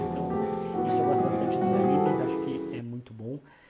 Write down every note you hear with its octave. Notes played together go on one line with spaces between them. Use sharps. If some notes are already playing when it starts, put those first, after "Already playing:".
Already playing: E2 C#3 F3 G#3 B3 F#4
C3 F3 A3 G4
A2 F#3 B3 F#4
F#4
G4
C3 E3 G#3 C4 G#4
F#4
F4
F#4
G2 E3 G#3 C4 F#4
G4
G#4
A4
C#3 E3 B4